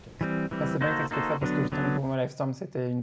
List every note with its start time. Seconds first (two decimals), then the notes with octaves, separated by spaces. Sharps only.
0.21 E3 G3 C4
0.51 E3 G3 C4
0.81 A#3 D#4 F#4 A4 C5
1.11 A#3 D#4 F#4 A4 C5
1.42 D3 F#3 B3 D4
1.72 D3 F#3 B3 D4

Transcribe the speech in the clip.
case. Ah, c'est bien que tu expliques ça parce que justement pour moi Livestorm c'était une